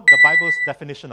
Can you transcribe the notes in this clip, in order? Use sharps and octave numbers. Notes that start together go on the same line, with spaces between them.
B6